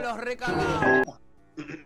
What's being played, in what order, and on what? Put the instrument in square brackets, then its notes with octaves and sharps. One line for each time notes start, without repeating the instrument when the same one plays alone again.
[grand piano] G1 E2 D#3
[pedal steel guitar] C4 G4 G#5 [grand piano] D5 E5 A5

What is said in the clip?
los quiero recagamos. dejar, esta,